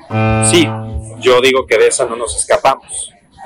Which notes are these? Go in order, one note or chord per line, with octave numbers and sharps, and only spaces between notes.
A2